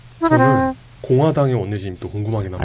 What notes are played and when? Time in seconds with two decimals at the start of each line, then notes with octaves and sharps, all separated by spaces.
0.21 E4
0.30 D#4
0.38 C4